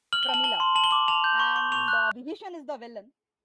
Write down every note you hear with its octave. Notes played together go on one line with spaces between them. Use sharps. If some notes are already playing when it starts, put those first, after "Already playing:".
F6 F#7
G7
A5
F#7
A5 G7
C6
A5 F#7
G7
D6 F#7
A5 F7
G6
C#6
C#6
C#6 F7
F#6